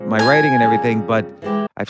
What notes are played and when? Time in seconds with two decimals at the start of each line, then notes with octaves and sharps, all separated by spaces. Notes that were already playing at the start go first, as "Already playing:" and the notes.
Already playing: A#2 G#3 C4
0.19 G#5
0.60 F2 C#3 G3 A#3
1.42 E3 G#3 E4 G4